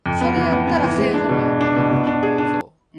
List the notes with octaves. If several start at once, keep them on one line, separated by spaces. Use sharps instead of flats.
F2
B3
E3
B3
B3
E3
G#3
D4
B2
D4
D4
B2
B2
D4
G#4
D4